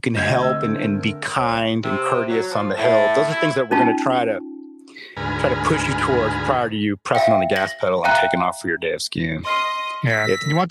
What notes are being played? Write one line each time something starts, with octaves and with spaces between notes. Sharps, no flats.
D2 D#5 G6 G#6
D3 A3 C4 E6
A#4
C2 C#5
C3
F#3
F3
A2
E4
C#4 D#4 F4 A5
D2 G#2 B4 G#5 A#5 F6
E5 F5 G5
A#6 F#7
E5 F5 G5 A#5 F#6
D#5 C6 F6 C7
E6 A#6 B6